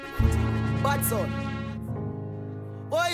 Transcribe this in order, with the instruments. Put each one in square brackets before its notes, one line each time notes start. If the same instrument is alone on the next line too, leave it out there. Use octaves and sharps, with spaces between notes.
[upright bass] D#2 A2